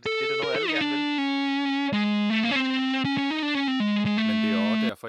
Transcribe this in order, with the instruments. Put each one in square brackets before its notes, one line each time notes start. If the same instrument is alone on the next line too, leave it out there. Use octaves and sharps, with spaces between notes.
[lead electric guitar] A4
A#4
A4
D#4
D4
C#4
G#3
A3
A#3
C#4
C4
C#4
C#4
D#4
D4
C#4
C4
G#3
G#3
A3